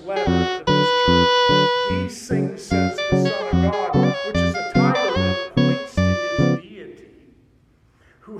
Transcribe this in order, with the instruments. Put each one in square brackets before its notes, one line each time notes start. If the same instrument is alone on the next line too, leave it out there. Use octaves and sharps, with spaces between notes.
[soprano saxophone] G#4
[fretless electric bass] F2 [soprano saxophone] F#4
[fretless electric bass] D3 F#3 [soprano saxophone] B4
[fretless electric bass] F2
D3 F#3
F#2
C#3 F#3
[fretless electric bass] F#2 [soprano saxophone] F5
[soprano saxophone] D5
[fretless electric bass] C#3 F#3
[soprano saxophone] C#5
G#4
[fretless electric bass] F2 [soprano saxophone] F#4
[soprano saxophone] G#4
[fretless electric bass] C#3 F#3 B3 [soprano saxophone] A4
[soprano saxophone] D5
C#5
[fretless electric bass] F2 [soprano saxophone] D5
[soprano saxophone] F5
[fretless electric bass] C#3 F#3 B3 [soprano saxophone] F5
[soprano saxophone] D5
B4
[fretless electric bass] F#2 [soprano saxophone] C#5
[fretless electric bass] C#3 F3 B3 [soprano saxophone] C#5
[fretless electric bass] F#2 [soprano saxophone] D5
[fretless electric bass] C#3 F3 B3